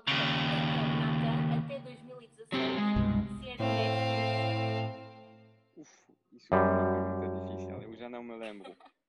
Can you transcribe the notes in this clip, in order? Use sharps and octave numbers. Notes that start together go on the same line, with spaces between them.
D#2 C#3
F#3 C4 G4
G#3
C2 G2 B2
A2 C4 F5
F#2 G3